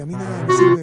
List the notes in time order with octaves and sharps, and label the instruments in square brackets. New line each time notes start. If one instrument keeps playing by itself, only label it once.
[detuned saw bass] B2
A#2
C3
[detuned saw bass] C3 [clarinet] F#4
[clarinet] F4